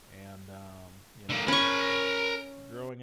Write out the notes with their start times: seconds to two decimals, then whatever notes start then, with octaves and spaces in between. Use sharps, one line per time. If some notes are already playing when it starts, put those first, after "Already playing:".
1.30 D3 A#3
1.48 C#4 A#4 B5 C#6